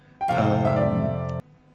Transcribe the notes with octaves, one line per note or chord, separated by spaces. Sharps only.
G5
F2 C3 G3 F5
E5
D5